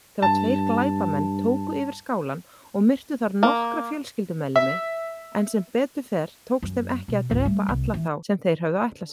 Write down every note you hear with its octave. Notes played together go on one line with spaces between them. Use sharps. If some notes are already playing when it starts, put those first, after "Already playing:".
G2 A5
A#3
E5
F#2
B2
G#1 C#2
G3 A3
C2
E3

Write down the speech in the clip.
þegar tveir glæpamenn tóku yfir skálan og myrtu þar nokkra fjölskyldumellimi en sem betur fer tókst þeim ekki að drepa alla þá sem þeir hafðu ætla